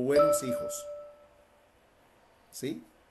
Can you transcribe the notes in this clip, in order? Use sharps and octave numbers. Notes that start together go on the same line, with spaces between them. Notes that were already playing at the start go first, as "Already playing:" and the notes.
D5 E6